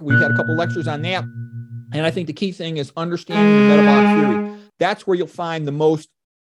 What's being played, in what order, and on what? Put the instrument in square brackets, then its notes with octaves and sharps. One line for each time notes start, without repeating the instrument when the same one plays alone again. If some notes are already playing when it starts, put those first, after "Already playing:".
[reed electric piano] A#2 F#6
[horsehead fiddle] G#3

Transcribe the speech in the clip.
We've had a couple lectures on that. And I think the key thing is understanding the metabolic theory. That's where you'll find the most